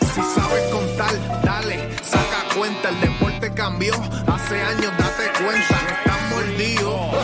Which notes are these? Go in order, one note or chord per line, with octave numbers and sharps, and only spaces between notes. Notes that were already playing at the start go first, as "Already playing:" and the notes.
D#4 F#4 F#5 A#5 D#6 E6
B4 D5 F5
F5 E6
B2 G3 G#3 F#4
C#4
G#6 C7 D#7